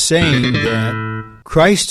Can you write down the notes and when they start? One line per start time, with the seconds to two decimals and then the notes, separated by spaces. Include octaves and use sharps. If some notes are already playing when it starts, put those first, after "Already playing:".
0.21 F2
0.32 A2
0.43 B2
0.54 D3
0.65 A2